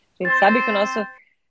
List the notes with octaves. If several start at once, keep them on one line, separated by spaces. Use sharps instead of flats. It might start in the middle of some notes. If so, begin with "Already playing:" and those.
C4 C5 A6